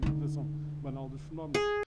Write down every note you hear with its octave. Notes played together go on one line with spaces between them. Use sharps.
D3 D#4
G#4